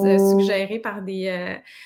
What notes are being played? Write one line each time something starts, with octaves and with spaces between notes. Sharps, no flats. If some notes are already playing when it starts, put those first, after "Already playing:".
Already playing: G3